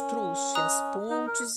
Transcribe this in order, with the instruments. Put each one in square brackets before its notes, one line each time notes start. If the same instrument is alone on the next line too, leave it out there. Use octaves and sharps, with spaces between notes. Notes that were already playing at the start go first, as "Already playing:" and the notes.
Already playing: [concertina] C#4 [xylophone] A#4
[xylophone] D#5 A#5 D#6 F#6
[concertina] D#4
A#4